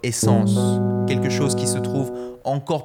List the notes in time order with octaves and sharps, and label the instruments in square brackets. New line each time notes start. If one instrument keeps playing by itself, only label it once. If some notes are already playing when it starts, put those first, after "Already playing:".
[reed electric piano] A2 G3
[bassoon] B2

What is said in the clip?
essence, quelque chose qui se trouve encore